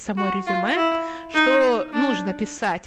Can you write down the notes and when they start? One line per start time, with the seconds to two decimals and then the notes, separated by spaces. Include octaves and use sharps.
0.17 F#4
0.47 F4
0.76 E4
1.34 D#4
1.93 D4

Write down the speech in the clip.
само резюме, что нужно писать